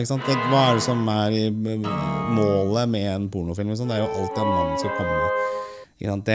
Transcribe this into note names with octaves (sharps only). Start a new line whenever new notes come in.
D#3 E3 G#3 B3 B5 C6
D3 F#3 A#3 G#4 D#5 E5 C#6
A4 G5
C#4 B5
G#3 C5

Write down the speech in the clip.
Ikke sant? Hva er det som er målet med en pornofilm? Liksom? Det er jo alltid at mannen skal komme. Det